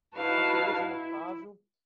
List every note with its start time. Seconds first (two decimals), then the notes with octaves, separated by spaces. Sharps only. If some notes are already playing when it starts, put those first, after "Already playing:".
0.15 D#4 E4 F#4 B4 F5 A5
0.72 E4